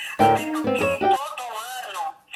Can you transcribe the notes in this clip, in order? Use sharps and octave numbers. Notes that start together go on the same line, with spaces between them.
D2 A2 A#4 E5 G5
D#4
B3 C4
F2 G#4 C#5
F#4 G4 E5 G5